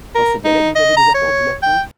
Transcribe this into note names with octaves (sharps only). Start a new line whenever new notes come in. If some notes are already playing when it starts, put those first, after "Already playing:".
A#4
D#4
D#5
A#5
C#5
G5